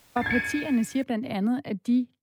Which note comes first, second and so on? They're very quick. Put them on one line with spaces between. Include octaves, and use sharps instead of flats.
A6 C7 G#6 C#7 D#7